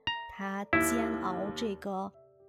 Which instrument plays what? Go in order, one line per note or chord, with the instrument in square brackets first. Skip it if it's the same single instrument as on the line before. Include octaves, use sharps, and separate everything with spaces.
[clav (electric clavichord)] A#5
[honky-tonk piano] D#2 [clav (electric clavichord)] E4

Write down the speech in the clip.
他煎熬这个